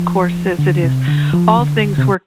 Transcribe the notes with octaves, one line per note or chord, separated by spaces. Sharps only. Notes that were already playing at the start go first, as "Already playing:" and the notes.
Already playing: F3
D3
C3
D3
F3
D3
C3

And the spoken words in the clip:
Course says it is all things work